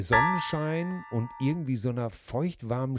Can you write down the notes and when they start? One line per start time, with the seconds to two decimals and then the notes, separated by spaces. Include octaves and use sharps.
0.12 A5 A#5 D6 G#6 A6 B6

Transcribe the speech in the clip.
Sonnenschein und irgendwie so einer feuchtwarmen,